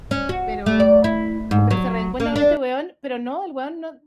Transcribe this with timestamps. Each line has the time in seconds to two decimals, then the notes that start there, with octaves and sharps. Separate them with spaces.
0.11 C#4
0.29 F#4
0.66 A3
0.80 D5
1.04 E4
1.51 G#2
1.71 F#3
2.20 A#3
2.36 D4